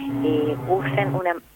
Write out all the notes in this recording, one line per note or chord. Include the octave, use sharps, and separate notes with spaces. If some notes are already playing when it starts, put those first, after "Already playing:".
Already playing: C#4
B2
B2
B2
B2
C#3
C#3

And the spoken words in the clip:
eh, usan una